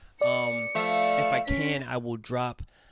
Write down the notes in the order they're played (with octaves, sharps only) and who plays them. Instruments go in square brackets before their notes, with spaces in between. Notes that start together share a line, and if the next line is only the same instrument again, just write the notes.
[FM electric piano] D5 [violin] C#7
[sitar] F3 E5 [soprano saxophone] A3
[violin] C#4 B6